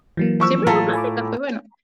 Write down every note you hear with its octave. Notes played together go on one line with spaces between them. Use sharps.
E3 F#3 A#3
F3 C#6 E6
A2 A3 F4 A5 A#5
G#5 B5 D6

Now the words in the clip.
siempre fue plática, fue bueno.